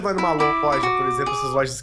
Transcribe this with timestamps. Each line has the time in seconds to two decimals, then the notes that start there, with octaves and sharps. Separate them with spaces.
0.18 E4
0.39 E4 D6
0.72 E4
0.83 F#4
1.26 G#4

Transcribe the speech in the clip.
vai numa loja, por exemplo, essas lojas